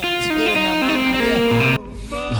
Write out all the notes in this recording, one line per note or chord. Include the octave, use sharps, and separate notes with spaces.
F4
D#4
F4
D#4
C4
D#4
C4
C4
A#3
A#2
C3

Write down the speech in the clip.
Sí, uno, mamá vieja. No,